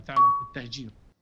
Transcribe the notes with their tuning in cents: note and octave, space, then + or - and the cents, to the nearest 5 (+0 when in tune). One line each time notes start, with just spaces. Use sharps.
C#6 +25